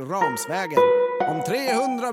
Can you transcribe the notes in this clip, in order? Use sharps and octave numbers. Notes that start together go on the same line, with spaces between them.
A#4
B4
F#5
G5